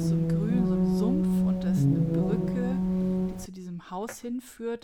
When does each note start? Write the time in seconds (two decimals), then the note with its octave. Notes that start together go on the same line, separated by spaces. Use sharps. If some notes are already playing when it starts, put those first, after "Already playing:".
Already playing: E3
0.47 F#3
1.62 F#3
1.77 C#3
1.92 E3
2.06 E3
2.20 F#3